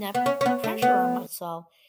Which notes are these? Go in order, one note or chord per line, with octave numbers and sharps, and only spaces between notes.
B3
C#4
C#4
B3
A3
B3